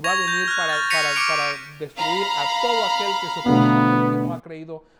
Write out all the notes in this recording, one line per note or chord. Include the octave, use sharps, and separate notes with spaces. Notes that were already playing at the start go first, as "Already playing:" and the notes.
C#6 G#6 A#6 F7
G6 A#6
F6 F#6
F6 A6
A#6 B6 C#7 D#7 F7
C#6 D6 F6 C#7 D7 F7
F5 A#5 B5
B2 D3 A3 B3